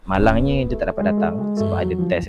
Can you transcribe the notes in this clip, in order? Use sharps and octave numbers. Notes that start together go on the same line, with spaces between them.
C#4
B3
A3
G#3
A3
G#3
A3
F#3
F3